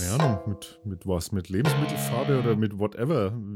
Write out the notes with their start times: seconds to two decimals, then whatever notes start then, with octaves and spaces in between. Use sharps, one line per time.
0.20 E3 C5 F5
1.65 C#2 A4 A#4 C5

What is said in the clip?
keine Ahnung, mit, mit was? Mit Lebensmittelfarbe oder mit whatever?